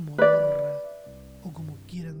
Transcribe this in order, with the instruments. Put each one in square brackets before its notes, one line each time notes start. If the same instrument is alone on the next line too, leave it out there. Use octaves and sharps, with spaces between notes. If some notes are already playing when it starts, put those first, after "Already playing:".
[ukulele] B4 D5